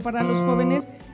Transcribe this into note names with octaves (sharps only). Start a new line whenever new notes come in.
F3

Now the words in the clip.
para los jóvenes